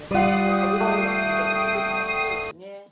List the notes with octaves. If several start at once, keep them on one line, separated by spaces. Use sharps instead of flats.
G3 F4 D5 F#5 D#6 C7 D#7
G4
A3 G5